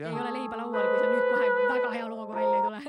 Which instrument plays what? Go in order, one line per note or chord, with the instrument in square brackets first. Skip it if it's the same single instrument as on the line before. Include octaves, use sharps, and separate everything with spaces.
[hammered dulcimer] A3 G#4
[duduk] B4 [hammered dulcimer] C5 D#5
[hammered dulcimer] F3 A#4